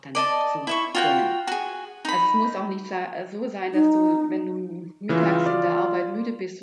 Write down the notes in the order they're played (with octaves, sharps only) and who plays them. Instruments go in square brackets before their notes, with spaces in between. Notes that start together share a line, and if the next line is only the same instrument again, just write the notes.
[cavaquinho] D5 D#5 A5
E4 E5 C#6
F4 F#4 G5
F#4 G#4
D#4 B5
[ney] D#4
[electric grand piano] C#3 E3 [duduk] F4
[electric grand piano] D5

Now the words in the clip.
dann zu gönnen. Also es muss auch nicht so sein, dass du, wenn du mittags in der Arbeit müde bist